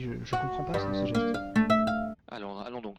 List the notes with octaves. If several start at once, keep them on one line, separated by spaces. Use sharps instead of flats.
F#4
G2
A#3
F5
A3
E5
F5